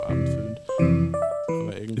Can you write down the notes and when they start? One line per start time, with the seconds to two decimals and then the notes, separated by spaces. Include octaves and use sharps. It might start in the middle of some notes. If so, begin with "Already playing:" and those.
Already playing: D5
0.09 F2 C3 E3
0.69 C5
0.78 F2 C3 E3 D5
1.14 D5
1.22 E5
1.31 D5
1.48 E3 B4